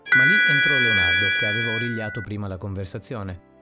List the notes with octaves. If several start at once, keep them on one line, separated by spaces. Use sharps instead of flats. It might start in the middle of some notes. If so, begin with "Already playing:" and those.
F#6 G#6 B6 D7